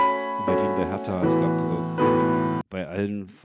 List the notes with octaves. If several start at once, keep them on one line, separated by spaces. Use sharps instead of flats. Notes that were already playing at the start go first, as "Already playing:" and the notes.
Already playing: A3 C#4 F#4 C#5 B5
A3 C#4 F#4 C#5
A2 E3 B3 F#4 B4
A2 E3 B3 F#4 B4